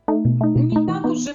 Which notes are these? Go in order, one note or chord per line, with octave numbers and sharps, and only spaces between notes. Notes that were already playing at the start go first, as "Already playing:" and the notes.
A3 D#4
B2
A3 D#4
B2
A3 D#4
E3
B3 D#4